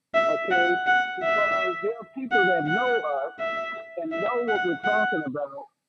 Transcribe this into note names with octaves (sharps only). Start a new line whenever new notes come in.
E5
F#5
F#5
E5
F#5
F#5
E5
E5
F#5
F#5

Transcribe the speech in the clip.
okay, because there are people that know us and know what we're talking about,